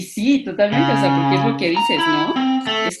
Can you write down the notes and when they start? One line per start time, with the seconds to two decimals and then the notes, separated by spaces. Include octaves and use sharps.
0.72 C#3
1.76 A#5
1.98 E4
2.36 C4
2.67 A3